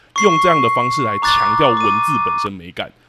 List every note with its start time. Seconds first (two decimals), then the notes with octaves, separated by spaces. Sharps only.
0.16 C#6 C7
1.22 A#5 D6 F#6 A6
1.77 D6 D#7